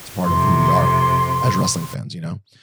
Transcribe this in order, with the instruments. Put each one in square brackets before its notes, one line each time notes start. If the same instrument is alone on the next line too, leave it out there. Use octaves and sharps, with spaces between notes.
[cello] F2 C3 [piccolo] C6